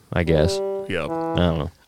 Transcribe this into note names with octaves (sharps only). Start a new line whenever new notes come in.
G3
E3